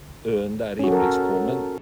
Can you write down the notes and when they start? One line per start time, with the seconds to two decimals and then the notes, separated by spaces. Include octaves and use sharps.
0.79 C#4
0.84 F#4
0.88 A4
0.92 A#4